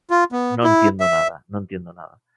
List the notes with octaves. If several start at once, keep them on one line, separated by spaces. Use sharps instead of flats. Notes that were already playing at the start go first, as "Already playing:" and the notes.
F4
B3
E4
E5